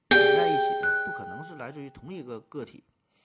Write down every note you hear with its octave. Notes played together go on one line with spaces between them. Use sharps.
G4 G#4 D5 G5
F#6